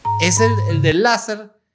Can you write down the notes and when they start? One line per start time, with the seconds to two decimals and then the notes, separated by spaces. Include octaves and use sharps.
0.05 G#2 A#5
0.37 G#2 B5
0.70 C#3